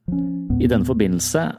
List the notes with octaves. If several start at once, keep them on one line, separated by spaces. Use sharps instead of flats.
F3 C#4
D#2 A2 G#3 B3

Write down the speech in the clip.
I denne forbindelse